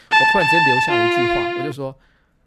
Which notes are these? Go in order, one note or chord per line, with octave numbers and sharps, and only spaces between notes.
A5
A5
F4